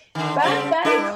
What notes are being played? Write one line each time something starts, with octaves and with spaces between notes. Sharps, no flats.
D3 D#3
C#3 G3 C4
D4 E4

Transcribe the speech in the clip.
بعد برای خب.